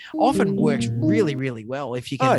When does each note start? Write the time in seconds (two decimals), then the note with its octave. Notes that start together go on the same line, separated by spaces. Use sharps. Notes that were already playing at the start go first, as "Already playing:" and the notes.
0.14 D#4
0.35 G3
0.58 A#3
0.80 A#2
1.02 D#4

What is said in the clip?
often works really, really well if you can.